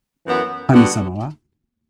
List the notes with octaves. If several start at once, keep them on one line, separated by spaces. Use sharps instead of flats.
F#2 E3 B3 F#4
D3 G3 B3 F#4